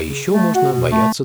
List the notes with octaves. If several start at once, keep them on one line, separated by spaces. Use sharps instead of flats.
C#3
A3
F#4
B2
A3